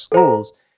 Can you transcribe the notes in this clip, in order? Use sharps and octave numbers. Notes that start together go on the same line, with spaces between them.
A4 C5 A#5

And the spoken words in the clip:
schools,